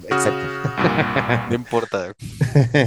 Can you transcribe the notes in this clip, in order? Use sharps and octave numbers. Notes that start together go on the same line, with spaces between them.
C#3 F#4 D#6 F6
C2 G2 A#2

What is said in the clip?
Exacto. no importa.